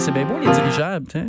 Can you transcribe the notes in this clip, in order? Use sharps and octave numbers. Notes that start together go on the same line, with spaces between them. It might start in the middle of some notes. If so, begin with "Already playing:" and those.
Already playing: F3 C4 G4
C3 F3 A#3 F4